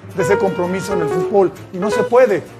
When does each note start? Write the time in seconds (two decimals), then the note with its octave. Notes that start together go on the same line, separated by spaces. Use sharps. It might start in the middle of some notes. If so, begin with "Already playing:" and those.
0.20 B4
0.31 A#4
0.91 G#4
1.01 G#4
1.11 F#4
1.82 G#4
1.92 B4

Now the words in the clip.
ese compromiso en el fútbol. Y no se puede.